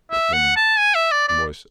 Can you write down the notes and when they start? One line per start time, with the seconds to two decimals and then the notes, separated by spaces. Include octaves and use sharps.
0.11 E5
0.33 F#5
0.56 A5
0.78 G#5
0.95 E5
1.11 D5
1.28 D5